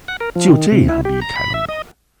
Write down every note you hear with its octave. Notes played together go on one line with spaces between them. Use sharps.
F#5
A#4
F3
D#3
C3
E4
G4
A#5
B5
E5
D#5